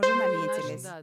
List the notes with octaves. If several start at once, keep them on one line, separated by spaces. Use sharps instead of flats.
C5